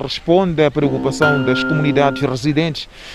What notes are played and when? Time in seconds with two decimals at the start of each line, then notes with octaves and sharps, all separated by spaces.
0.81 C2
1.22 C3 F6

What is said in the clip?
responde à preocupação das comunidades residentes